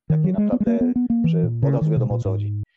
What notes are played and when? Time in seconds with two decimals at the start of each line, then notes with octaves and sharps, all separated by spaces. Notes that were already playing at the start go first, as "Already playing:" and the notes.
0.10 D#3
0.24 F#3
0.38 G#3
0.52 B3
0.60 G#3
0.67 A#3
0.81 B3
0.96 B3
1.10 A#3
1.24 E3
1.43 A#2
1.62 C#3
1.81 D#3
1.96 B2
2.10 A#2
2.25 G#2